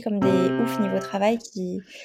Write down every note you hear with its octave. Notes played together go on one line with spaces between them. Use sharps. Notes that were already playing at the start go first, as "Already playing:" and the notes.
C3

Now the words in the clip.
comme des oufs niveau travail qui,